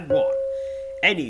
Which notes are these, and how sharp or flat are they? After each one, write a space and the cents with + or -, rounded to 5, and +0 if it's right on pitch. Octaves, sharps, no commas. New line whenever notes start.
C#5 -45